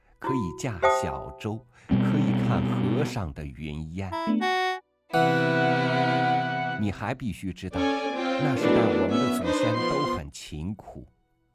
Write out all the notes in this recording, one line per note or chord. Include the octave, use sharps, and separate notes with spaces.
E4 F#4
G4 C5 E5 G5 A5 D#6
B2 G3 C4
E4 A#5
A3 B3 D4
F#4 G#5
C3 E3 B3 E4 F#5
C#4 A4 C#5 D5 G#5
C4 F4 C#5 G5
D#3 E3 F#3 A3 B3 D4
B3 C#4 E5
D4 D#4 B4 C5
F3 B3 C6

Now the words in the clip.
可以驾小舟，可以看河上的云烟。你还必须知道，那时代我们的祖先都很勤苦，